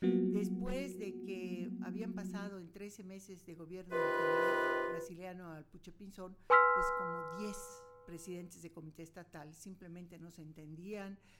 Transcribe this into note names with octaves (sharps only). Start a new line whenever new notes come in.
F#3 G3 A#3 B3 F4 F#4
C3 D#3 F4 B4
B4 G#5 C6 E6 F6 B6